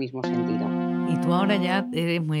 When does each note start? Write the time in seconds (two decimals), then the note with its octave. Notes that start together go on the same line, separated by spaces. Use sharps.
0.24 F3 B3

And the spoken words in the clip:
mismo sentido. Y tú ahora ya eres muy